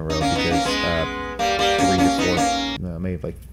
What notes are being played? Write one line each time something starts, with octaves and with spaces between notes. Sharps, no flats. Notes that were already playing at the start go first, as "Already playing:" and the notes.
D#4
A#3 C#4
B3 D#4
A#3 C#4
G#3 B3
G3 A#3
G3 A#3
A#3 C#4
A#3 C#4
B3 D#4
A#3 C#4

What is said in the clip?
a row because uh, three or four, uh, maybe like